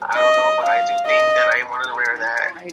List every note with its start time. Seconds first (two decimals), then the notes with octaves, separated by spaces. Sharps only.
0.16 D#5
0.61 F5
1.07 D#5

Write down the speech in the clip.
I don't know, but I do think that I am one of the rare that